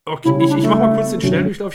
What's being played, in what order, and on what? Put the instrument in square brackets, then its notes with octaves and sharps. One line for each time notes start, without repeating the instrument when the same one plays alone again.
[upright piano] C#3 G3 C#4 [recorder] E4
[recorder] E4
D4
A3
[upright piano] F#2 D3 G3 C#4 F#4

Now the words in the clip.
okay. Ich, ich mache mal kurz den Schnelldurchlauf.